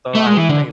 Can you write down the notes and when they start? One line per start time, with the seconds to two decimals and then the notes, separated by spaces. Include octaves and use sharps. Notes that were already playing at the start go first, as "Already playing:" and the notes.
0.15 A3
0.26 G#3
0.37 E3
0.49 D3